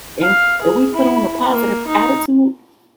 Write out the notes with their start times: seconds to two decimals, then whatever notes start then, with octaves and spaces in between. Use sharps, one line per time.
0.22 F5
0.61 G#4
0.94 E4
1.52 A#3
1.87 D#4